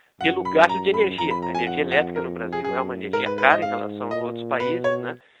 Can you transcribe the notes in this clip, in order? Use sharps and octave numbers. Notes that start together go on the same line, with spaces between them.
F#2 F#5
B5
A#5
B5
F2 A#5
B5
A#5
G#5
F#5
F#5
A#4
G#4
F#2 G#4
G#2 A#4
B4
B4
D#5
F5
A#2 D#5
B2 B4
C#5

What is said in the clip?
pelo gasto de energia. A energia elétrica no Brasil é uma energia cara em relação a outros países, né?